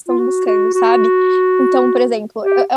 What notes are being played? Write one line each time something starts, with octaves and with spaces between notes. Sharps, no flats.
F4
F#4
F#4
F#4
G4